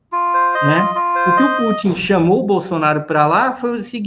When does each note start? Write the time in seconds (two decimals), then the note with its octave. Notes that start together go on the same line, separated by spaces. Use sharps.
0.12 F4
0.34 C5
0.55 D#5
0.75 F4
0.95 F4
1.15 C5
1.37 D#5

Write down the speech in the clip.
Né? O que o Putin chamou o Bolsonaro para lá foi